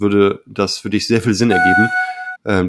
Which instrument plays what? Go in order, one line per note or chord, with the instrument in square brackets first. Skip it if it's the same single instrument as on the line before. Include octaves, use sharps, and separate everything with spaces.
[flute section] F#5 F#6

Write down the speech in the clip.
würde das für dich sehr viel Sinn ergeben, ähm,